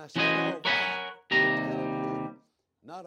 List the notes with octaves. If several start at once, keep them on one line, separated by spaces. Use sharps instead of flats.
E3 C#4 F#4 C5 D#5 G#5
A#4 C#5 F#5 G#5 B5
D#2 C3 G3 A#5